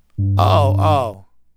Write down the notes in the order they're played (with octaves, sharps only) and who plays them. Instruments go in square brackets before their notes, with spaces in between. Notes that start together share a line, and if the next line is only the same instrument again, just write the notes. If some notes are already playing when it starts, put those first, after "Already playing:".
[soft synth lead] G2